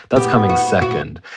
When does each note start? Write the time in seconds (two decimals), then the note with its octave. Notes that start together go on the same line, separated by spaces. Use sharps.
0.16 B3 G4
0.49 F#4
0.82 F#4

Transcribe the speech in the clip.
That's coming second.